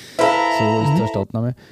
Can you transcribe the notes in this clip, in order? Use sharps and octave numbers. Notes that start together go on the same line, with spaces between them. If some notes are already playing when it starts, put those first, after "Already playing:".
E4 A4 B4 C5 E5 F5 A#5 B5